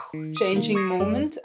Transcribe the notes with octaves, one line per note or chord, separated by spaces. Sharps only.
D#3
D#6
D#3 A#3
C#6 D#6 G#6 A#6 C7 C#7
F#2 G#3 D5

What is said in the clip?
changing Moment.